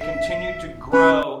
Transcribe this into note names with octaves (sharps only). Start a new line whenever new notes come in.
E5
C#4 B4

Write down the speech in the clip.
continue to grow